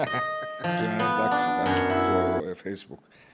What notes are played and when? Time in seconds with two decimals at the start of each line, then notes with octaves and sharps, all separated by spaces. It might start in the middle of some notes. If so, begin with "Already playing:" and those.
0.07 D#5
0.64 F3
0.99 B3
1.31 D4
1.66 F#2
1.90 E4